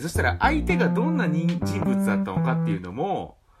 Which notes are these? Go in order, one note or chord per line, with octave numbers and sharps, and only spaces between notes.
F2
A#1
F3
G2
G3
E3